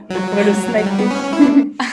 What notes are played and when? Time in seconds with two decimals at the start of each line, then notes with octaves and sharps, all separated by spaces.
0.10 F#3
0.78 F#3
0.86 G3
0.99 B3
1.10 C#4
1.24 C#4
1.33 E4
1.42 D4